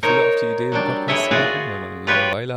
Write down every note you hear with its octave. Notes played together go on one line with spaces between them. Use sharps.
D#4 A#4 C5 C#5
F#3 G3 D4
E4 G#4 C#5 D#5 E5
F4 F#4 G#4 D5 F5
F4 G4 B4 C#5